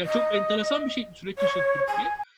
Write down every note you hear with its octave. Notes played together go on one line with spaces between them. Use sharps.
D#5
C#5
G#5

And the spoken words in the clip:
Yani çok enteresan bir şey süreç yaşadı Türkiye.